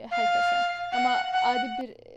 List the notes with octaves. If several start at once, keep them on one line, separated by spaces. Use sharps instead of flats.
F5
F#5
F#5